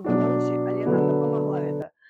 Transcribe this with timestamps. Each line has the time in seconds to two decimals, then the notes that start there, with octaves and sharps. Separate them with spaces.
0.04 B2 F#3 D4 F#4
0.86 D3 F#3 B3